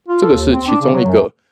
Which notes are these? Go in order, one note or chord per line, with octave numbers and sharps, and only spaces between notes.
F4
A4
D#2
C4
D4
C#3
F#3
F#2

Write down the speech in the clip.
这个是其中一个